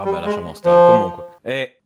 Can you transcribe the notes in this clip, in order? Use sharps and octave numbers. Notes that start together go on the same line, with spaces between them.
G3
G#3
F3